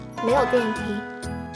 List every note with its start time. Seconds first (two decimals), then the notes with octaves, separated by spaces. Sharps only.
0.17 F4
0.27 E4
0.37 B3
0.47 G#4
0.57 B4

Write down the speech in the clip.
没有电梯，